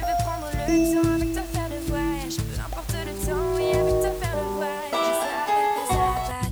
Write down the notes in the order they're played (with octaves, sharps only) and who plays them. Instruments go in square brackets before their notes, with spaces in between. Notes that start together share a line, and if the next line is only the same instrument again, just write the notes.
[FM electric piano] F5
E4
[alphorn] G3
F#4
[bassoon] D#3
[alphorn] G3 [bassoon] D4
[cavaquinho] E4 G4 B4 E5
F5 G5 A5
G#4 A4 G#5
B4
F#4 C#6
E5